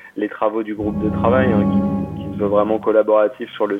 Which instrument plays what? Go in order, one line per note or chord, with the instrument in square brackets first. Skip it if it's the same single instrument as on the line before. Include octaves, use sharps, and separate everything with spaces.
[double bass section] G#1 E2 G#2 E3 G3 C#4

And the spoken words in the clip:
les travaux du groupe de travail hein, qui, qui, se veut vraiment collaboratif sur le